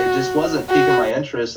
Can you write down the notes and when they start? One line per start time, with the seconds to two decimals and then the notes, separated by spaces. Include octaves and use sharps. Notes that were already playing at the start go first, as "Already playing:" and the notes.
Already playing: F#4
0.69 F#4